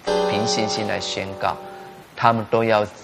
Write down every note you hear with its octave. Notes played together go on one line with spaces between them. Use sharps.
F#3 G3 D4 G#4 B4 C5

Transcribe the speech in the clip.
凭信心来宣告，他们都要